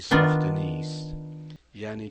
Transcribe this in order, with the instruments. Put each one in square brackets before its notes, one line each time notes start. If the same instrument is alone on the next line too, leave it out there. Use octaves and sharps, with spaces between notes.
[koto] D#3 B3 D4 F4